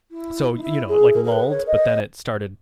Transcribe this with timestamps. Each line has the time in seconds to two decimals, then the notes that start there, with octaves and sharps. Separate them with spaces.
0.11 E4
0.56 D#4
0.63 E4
0.89 G#4
1.14 A#4
1.25 A#4
1.32 B4
1.50 C#5
1.67 D#5